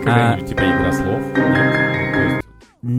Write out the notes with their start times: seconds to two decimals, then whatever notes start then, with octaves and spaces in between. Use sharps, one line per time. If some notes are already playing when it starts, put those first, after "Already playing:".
Already playing: C#3 G3 C4 C7
0.57 C#3 G3 C4 G6 A#6
1.35 C3 D#3 G3 C4 D#4 G6 A#6
1.55 G#6 C7
1.74 G#6 C7
1.94 A#6 C#7
2.13 C3 D#3 G3 C4 D#4 G#6 C7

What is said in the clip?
какая-нибудь типа игра слов? Нет? Ну, то есть...